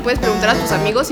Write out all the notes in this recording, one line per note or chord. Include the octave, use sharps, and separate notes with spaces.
F#3
E3
D#3